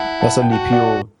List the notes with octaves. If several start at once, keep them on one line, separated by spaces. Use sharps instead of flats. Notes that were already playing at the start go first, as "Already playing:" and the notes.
Already playing: E4 F#5 A5
F#5 A5
G5
F#4 F#5 A5
D5 F#5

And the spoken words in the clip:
مثل لیپی و